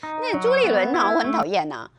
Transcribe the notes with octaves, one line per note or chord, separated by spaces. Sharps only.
D#4
F#3
B3
E4
A3